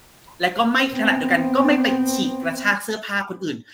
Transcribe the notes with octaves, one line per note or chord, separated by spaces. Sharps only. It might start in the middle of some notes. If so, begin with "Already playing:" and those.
B3 C4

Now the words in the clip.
และก็ไม่ขณะเดียวกัน ก็ไม่ไปฉีกกระชากเสื้อผ้าคนอื่น